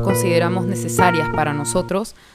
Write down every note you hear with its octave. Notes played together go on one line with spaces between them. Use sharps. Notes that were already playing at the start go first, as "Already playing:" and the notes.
Already playing: A#2
B4
A#4
A#4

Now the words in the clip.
consideramos necesarias para nosotros